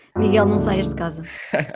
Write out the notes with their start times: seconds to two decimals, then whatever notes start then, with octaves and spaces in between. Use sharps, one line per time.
0.16 G2 F#3 B3 F#4
0.51 C#2 C#3 E3 A3 D4